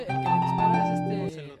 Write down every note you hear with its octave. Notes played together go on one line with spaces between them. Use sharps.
C3 G5
F3 A5
C3 A#5
F3 A5
D4 G5
C3
G4